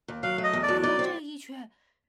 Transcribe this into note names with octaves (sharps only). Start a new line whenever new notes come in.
D#2
F#3 F5
A3
D#5
E2
D5
F#3
D#4 D5
C4